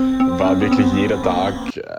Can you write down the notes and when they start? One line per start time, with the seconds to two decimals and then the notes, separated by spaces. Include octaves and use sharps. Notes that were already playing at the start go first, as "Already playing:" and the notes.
Already playing: C4
0.20 C4
0.45 C#4
0.61 B3
0.71 C4
1.23 A#3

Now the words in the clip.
war wirklich jeder Tag